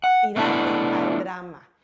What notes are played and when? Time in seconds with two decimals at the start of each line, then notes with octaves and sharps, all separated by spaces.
0.04 F#5
0.36 A3 B3 C#4 D4 E4